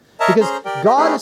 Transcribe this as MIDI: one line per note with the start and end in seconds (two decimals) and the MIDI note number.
0.20 0.33 70
0.20 0.33 73
0.20 0.33 75
0.20 0.33 76
0.20 0.33 81
0.20 0.33 82
0.40 0.57 61
0.40 0.57 68
0.40 0.57 72
0.40 0.57 82
0.40 0.57 91
0.65 0.81 67
0.65 0.81 70
0.65 0.81 74
0.65 0.81 79
0.84 0.93 67
0.84 0.93 75
0.97 1.15 57
0.97 1.15 61
0.97 1.15 63
0.97 1.15 67
0.97 1.15 68
0.97 1.15 71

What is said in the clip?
Because God is